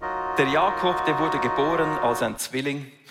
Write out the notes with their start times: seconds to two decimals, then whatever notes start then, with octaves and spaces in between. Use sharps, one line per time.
0.02 F#3 D#4 F4 F#4 A#4 D#5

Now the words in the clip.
der Jakob, der wurde geboren als ein Zwilling